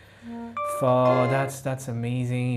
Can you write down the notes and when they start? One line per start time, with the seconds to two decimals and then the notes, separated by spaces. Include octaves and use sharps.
0.22 A#3
0.57 D5 D6
1.06 F4 G#4 C#5 D#5 C6